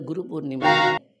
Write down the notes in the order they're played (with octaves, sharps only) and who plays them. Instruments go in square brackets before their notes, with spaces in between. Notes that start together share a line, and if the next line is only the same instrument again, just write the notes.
[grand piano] D#3 G5 [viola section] F#4 F5 A#5